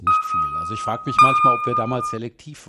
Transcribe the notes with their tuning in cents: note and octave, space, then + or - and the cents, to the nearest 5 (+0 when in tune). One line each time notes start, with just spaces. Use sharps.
D#6 +20
D#6 -45